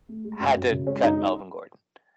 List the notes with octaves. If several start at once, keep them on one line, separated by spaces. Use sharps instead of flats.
A3
G#3
F#2
F#2
C#3
G#3 C#4
F#2 D#4
D#4